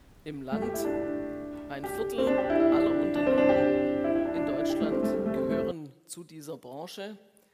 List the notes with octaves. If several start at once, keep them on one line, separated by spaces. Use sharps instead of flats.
A3
G4
E4
D4
G4
C4
D4
G4
E4
E4
D4
D4
C4
D4
G4
E4
E4
D4
D4
E4
E4
G4
A3
C4
A3
G3
A3
C4
A3